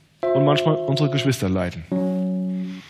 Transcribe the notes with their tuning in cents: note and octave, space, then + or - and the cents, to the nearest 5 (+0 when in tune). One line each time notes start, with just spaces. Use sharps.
F4 +45 C5 +15 E5 +10
F#3 +0 C#4 +5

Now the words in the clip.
und manchmal unsere Geschwister leiden.